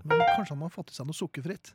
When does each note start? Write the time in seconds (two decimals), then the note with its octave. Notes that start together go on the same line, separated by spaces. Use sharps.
0.10 A#4
0.20 F5
0.28 G5